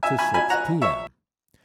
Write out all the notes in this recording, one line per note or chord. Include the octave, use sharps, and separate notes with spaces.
E5 G#5
G#5 B5
G#5 B5
F#5 A#5
C#5 E5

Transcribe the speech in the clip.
to 6 p.m.